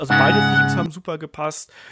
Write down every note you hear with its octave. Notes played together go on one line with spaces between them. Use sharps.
G#2 C#3 F#5